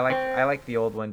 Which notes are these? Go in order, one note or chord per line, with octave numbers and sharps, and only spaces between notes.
C4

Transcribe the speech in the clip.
like I like the old one